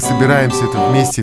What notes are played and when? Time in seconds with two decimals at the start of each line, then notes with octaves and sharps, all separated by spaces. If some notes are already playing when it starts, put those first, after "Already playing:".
0.03 A1 B2 C#5 B5
0.50 G4 C5 A5
0.74 A#2 D3 F#3 G3